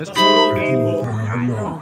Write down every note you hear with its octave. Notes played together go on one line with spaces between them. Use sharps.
D#4 G4 C5 E5 B5